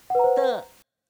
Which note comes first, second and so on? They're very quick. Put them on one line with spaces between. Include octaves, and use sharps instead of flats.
F#5 B4 A#5 C5